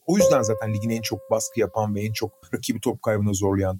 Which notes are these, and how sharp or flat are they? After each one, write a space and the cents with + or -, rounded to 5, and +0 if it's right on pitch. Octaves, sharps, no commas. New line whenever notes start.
C5 +30